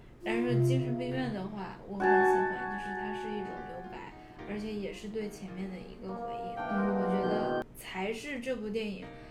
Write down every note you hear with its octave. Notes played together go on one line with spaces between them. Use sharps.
F4
C3
C#3
F#4 G#5 A5
A#3
E3 D4 F5 G5
G#3 A#4 F#5
B2 D#3 G6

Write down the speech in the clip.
但是精神病院的话，我很喜欢，就是它是一种留白，而且也是对前面的一个回应。嗯，我觉得才是这部电影